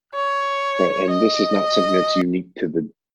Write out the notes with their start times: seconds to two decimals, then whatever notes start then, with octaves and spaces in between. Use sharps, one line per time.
0.15 C#5
1.11 D#5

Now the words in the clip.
right, and this is not something that's unique to the